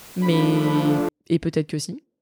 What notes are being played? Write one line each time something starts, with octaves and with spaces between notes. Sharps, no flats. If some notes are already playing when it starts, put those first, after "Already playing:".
F3 A3 D4 B5
B5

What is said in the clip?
Mais et peut-être que si.